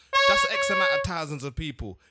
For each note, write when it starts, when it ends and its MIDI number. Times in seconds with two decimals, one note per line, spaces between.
0.14 0.46 73
0.54 1.02 73